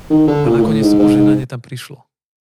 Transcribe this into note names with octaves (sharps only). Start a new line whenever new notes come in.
D#3
D3
A#2
A#2
A2
G#2
G#2
G#2